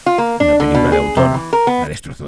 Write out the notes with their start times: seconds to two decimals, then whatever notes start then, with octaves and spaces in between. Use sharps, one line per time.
0.06 F4
0.18 A#3
0.40 D4
0.60 D3
0.75 B2
0.92 G#4
1.17 C3
1.34 E3
1.53 A#4
1.67 B3